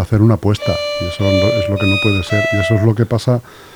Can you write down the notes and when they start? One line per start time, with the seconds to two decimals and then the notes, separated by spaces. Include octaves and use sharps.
0.59 D5
1.21 D5
1.79 D#6
2.29 E5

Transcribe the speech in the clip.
hacer una apuesta, y eso es lo que no puede ser. Y eso es lo que pasa,